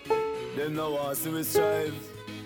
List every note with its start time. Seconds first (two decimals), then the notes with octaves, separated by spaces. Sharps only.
0.10 A4
1.55 G#4